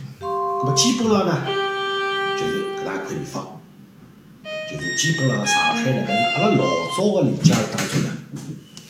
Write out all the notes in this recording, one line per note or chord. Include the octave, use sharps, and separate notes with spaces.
G4 F5 C6 C#6
G4 G5
D#5
A#6
A#6
G#5
A#3
F5
C6